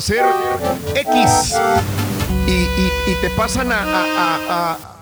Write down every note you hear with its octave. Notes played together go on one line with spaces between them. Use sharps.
F#4 G4 D#5 G5
F3 C4 C#4 A4 D5
F2 D3
B3 D#4 A4 E5 G5
A#3 G4 A4 F5 F#5
G#1 C#2 F#3 B4
D#4 C5 D#5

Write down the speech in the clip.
ser X y, te pasan a